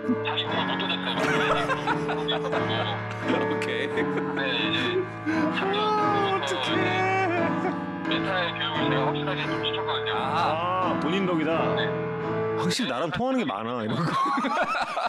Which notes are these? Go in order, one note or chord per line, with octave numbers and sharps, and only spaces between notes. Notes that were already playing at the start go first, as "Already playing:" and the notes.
Already playing: A1 A2 A3 D4
F#1 F#2 F#3
E1 D2 D3 F#3 D4
E2 D3 A3
A1 A2 F#3
A2 F#3 A3 D4
F#1 F#2 D3
A1 A2 E3
F#2 E3 B3
A1 A2 F#3
A1 A2 F#3 D4
F#2 E3 B3 D4
A1 A2 E3
D2 D3 B3 E4
A1 A2 A3
B1 A2 E3
F#2 E3 B3 E4
F#1 E2 B2 A3 E4
A2 E3 A3 E4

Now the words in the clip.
자기 공을 못 던졌어요. 있었고. 오케이. 근데 이제 작년 겨울부터 멘탈 교육을 확실하게 좀 시켰거든요. 아하. 아 본인 덕이다. 네. 확실히 나랑 통하는 게 많아 이런 거.